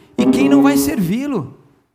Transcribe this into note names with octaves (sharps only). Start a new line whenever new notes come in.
B2
C3
G2
C#3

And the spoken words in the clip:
e quem não vai servi-lo.